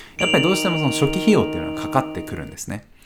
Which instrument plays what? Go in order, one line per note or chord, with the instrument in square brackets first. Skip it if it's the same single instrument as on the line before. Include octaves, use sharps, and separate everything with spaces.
[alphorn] D#3 [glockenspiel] D7 F7 F#7